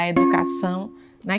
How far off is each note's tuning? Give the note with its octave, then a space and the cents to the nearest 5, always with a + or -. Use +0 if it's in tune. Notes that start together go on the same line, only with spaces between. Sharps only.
C#4 -25 F4 +0 C#6 -35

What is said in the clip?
a educação né,